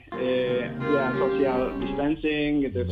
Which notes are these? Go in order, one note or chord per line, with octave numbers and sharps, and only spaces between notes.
C2 A#2 G3 A#3 F4
C#2 C3 D#3 A#3
C#2 C3 D#3 A#3 F4
G#2 G3 C#4 G4
G#2 G3 C#4
C3 G3 C#4 G#4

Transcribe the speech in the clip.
eh, ya social distancing gitu, Betul.